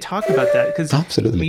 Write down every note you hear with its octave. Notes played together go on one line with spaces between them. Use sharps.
E5
G4
C#5
D5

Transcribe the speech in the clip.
talk about that because absolutely